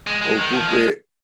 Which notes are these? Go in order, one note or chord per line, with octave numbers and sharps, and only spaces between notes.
G#3
G#3
D#3
F3
G#3